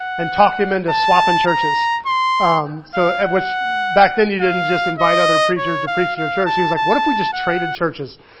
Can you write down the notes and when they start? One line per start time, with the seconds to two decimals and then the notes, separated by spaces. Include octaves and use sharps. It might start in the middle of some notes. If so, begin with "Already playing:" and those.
Already playing: F#5
0.89 A5
1.47 A#5
2.06 C6
2.93 F5
3.23 F#5
4.41 F5
4.99 D#5
5.58 C#5
5.87 F5
6.16 F5
6.45 A5
6.75 A5
7.33 F#5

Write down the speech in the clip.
and talked him into swapping churches. Um, so, which back then you didn't just invite other preachers to preach to your church. He was like, what if we just traded churches?